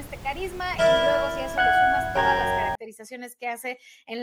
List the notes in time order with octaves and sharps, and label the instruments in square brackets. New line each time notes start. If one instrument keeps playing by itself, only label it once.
[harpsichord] E4 A#4 D5
[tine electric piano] F#5 F#6 G#6
[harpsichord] F#2 [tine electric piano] G5 A#5 G#6